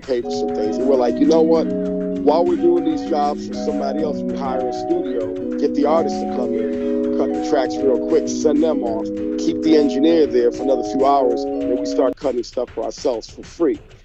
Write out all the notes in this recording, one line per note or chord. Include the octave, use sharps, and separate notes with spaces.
B3 G#4 C#5 F#5
B3 D#4 F#4 D#5
F#3 B3 D#4
F#3 C#4 G#4 D#5
G#3 C#4 F#4
C#4 B4 F#5
G#3 D#4 F#4
G#3 C#4 B4 D#5 F#5
F#3 B3 F#4 C#5
D#4 F#4 D#5 F#5
C#4 F#4 C#5
B3 D#4 B4
G#3 C#4 F#4 C#5 F#5
B3 G#4 C#5
B3 D#4 G#4 C#5
D#4 B4 F#5
B3 D#4 G#4 B4 D#5
B3 D#4 F#4
G#3 D#4 B4
B3 D#4 G#4 B4
B3 G#4 D#5 F#5
D#4 F#4 C#5
D#4 G#4 D#5 F#5
C#4 G#4 C#5 F#5
C#4 B4 D#5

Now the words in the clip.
pay for some things. And we're like, you know what? while we're doing these jobs for somebody else, we hire a studio, get the artist to come in, cut the tracks real quick, send them off, keep the engineer there for another few hours, and then we start cutting stuff for ourselves for free.